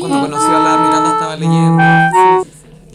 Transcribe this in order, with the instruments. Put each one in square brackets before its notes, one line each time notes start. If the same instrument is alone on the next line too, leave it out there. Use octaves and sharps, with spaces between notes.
[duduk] C#4
[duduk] D#4 [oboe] A4
[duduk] E3
[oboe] G5
[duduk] F#4 [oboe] A#5